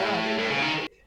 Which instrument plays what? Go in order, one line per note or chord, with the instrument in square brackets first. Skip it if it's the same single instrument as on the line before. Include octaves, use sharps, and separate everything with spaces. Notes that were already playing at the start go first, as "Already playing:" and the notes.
Already playing: [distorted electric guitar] A2
G2
C#3
D#3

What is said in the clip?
Men, men, det är ju häftigt.